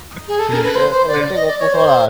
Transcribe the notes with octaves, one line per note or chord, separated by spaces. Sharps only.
G#4
A4
A#4
B4
C5
C5
D5
D#5
D5
C#5
C5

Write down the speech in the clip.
这个这个这个不说了。